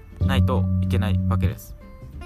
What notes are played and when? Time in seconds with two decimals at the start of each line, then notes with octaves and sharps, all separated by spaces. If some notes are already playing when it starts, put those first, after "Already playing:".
0.21 F#2